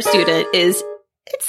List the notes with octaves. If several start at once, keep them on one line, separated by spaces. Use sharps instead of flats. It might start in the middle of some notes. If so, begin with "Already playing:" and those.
G#4 A#4 D5